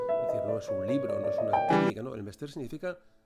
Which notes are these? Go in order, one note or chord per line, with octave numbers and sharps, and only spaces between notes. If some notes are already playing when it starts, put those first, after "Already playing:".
Already playing: B4
E5
D#5
D5
C#5
C#5
D5
D5
D#5
G5
E3 G3 G#5